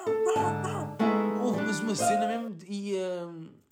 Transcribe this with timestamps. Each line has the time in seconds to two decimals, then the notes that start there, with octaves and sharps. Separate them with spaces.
0.07 A4
0.36 G#2 D3 A5
0.99 G#3 A3 B3 D#4 E4 E5
1.53 G3 D4
1.98 C5 D#5 F5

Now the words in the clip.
Houve mas uma cena mesmo e uh,